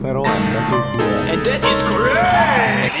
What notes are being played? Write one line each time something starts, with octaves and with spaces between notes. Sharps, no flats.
B1 D#3 A3 A5 A#6
D5 C6
G#3 B3 D#4 G#4 A4
D#4 A4 A#4 C#5 A#5 C6
G5 A5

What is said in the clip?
metal and metal black. And that is correct!